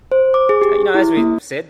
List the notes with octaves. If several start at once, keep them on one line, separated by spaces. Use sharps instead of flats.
C5
D6
G#4
G4
E4
A#3